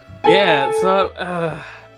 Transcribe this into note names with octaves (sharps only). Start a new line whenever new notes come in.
A4 G#5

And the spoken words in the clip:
Yeah, so uh,